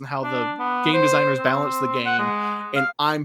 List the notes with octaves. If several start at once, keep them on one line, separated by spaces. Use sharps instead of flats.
D4
B3
C5
C4
F#5
G#3
F5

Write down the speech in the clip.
on how the game designers balance the game and i'm